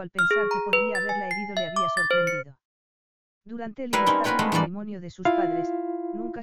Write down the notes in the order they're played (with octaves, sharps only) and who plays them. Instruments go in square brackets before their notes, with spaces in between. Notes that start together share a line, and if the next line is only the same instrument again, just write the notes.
[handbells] F6
G#4
A#5
B4
A6
G#5
C7
E5
D6
A6
C5
C#7
[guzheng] G3 E4 A#4 B4 F5
C4 C#4 D#4 A#4
F4 F#4 A#4 B4 C#5 G5
G#3 A3 B3
E2 G2 G3 A#3 D5
[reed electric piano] E4 F4 F5